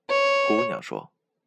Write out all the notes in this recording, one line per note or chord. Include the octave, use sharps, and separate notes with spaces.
C#5